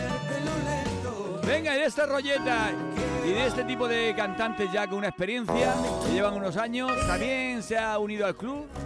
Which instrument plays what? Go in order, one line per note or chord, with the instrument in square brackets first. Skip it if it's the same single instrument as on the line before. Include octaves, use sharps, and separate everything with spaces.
[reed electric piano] D3 G3 [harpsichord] D5 [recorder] A5
[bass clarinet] C3 [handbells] D#4 G6 [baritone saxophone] F#4
[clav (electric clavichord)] E2
D#5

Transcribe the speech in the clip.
Venga, de esta rolleta y de este tipo de cantantes ya con una experiencia, que llevan unos años, también se ha unido al club